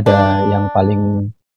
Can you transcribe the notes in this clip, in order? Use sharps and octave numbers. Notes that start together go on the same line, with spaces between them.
D4